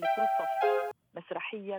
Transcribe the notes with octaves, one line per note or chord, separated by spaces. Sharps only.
E5 G5
G#4 C5 F5 G#5